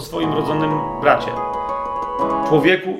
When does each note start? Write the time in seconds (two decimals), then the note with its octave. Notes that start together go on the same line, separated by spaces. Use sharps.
0.14 E4
0.22 A#2 G#3 F#4
0.35 B4
0.47 A#4
0.60 C#5
0.71 B4
1.21 B4
1.36 G#4
1.53 B4
1.69 C#5
1.85 B4
1.96 C#5
2.02 B4
2.19 C#3 E3 G#3 B4
2.30 C#5
2.43 C#5